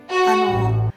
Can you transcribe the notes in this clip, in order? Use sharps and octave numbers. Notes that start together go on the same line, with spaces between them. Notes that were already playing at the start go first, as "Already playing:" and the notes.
F#4
A1